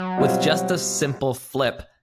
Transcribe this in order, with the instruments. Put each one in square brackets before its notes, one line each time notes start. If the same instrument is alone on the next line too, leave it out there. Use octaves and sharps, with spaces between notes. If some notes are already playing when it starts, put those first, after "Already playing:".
Already playing: [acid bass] F#3
[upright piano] B2 G3 C4 F4